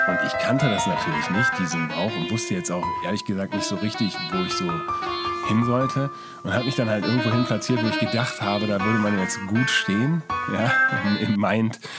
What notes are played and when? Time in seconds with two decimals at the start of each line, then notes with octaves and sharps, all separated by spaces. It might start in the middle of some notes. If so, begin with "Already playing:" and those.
Already playing: C4 E5
0.09 D#5
0.34 E5
0.58 B3 F5
0.78 A#5
0.90 G#3
0.96 A3 B5
1.11 A#3 B5
1.23 B3
1.34 C4
1.52 B3
1.71 B3
1.90 C#4
2.08 F4
2.83 B5
3.52 D#4
3.57 E4
3.76 E4
3.94 F#4
4.14 F#4
4.32 F4 E6
4.51 E6
4.69 D#6
4.88 D6
5.02 F#4
5.06 F4 C#6
5.25 D6
5.43 C#6
5.62 D6
5.81 D6
6.56 F4
7.02 D4
7.17 D#4
7.31 E4 D#6
7.68 E4
7.76 D#4
7.83 D4
7.91 D#4
8.06 F#4
8.43 F4
8.79 B3 C#6
9.05 A3
9.17 A#3
9.55 A3
10.29 B3 C#6
10.60 C#4
10.66 C4
10.88 C4
10.96 C#4
11.04 D4